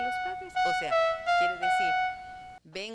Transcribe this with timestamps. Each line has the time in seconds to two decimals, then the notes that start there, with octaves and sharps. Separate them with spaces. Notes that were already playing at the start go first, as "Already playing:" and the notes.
Already playing: F#5
0.56 F#5
0.91 E5
1.27 F5
1.62 F#5